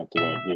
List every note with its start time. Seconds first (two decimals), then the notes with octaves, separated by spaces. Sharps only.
0.17 B2 E5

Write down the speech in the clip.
att det var, det